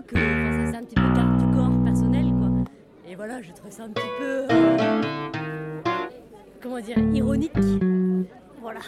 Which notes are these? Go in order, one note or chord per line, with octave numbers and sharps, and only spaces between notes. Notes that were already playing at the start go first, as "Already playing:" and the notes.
D#2
B1
B4 C#5
C3 E3 A#3
A3 C#4 D4
D3
D#3
F#3 D4 F4
D1 A3
G#1 C#3 G3
F#3